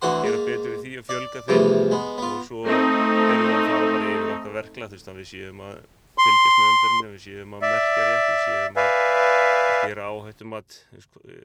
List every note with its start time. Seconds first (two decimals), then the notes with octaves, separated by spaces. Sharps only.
0.02 D2 D3 E3 F#4 F#5 C6
0.23 G#2 A#3
1.09 D5
1.48 E2 G2 C3 E3 F3 A3
1.91 G#3 B3
2.18 B3 F4
2.64 A3 C4 D#4
6.18 C6
7.62 D5 E5
8.76 B4 D5 E5 F5 G#5